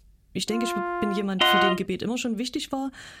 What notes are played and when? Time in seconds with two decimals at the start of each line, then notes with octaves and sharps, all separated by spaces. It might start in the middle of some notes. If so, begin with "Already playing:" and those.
0.50 F4
1.41 F4 D#5 F#5 C6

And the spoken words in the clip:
ich denke, ich bin jemand, für den Gebet immer schon wichtig war,